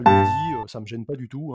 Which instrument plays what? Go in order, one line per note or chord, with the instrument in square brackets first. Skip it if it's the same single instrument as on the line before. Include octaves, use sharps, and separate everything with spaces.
[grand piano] G2 A5